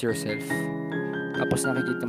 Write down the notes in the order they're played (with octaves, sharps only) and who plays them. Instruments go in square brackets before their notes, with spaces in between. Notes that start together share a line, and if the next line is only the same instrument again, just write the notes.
[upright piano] C#3 E3 G#3 A#6
C7
C#3 E3 G#3 A#6
C#3 F3 G#3 G#6
G6
C#3 F3 G#3 G6
F6
C3 F3 G#3 G6
F6